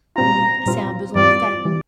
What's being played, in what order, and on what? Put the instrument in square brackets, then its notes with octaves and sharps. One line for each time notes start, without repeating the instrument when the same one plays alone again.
[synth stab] A#2 G3 C4 F4 [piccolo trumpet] A#5
[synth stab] A#2 G3 C4 F4
[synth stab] G2 E3 G3 C4 F4 [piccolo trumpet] D5
[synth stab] E3 G3